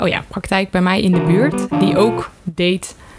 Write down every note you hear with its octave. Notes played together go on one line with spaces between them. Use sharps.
D3 E3 F#4 A#4
G3 B3
F#2 D3 E3 D4 F5
B1 F4 A4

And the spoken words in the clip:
Oh ja, praktijk bij mij in de buurt, die ook deed